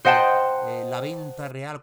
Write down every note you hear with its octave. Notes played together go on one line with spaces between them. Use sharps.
C5 D#5 F#5 G5 A5